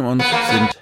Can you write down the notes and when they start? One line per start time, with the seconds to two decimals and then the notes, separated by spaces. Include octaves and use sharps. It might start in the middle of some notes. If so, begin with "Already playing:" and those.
0.19 B3
0.32 A#3
0.49 B3